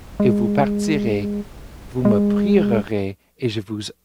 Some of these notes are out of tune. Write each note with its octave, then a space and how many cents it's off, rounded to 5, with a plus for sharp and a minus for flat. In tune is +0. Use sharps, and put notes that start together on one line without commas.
G#3 -20
G#3 -25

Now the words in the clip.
et vous partirez, vous me prierez et je vous